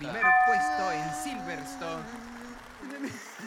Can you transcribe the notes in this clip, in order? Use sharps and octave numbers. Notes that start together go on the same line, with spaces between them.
F#5 C6 D#6 A6 D7